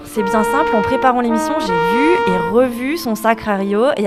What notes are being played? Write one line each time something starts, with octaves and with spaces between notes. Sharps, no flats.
A#4
D#4
A#4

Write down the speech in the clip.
C'est bien simple, en préparant l'émission, j'ai vu et revu son sacre à Rio et